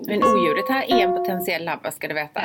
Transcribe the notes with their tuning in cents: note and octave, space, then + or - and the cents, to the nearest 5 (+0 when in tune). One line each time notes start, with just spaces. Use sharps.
C5 -25 C#6 +0
F#4 -30 F5 +0 C#6 +0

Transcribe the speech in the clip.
Men odjuret här är en potentiell labba ska du veta.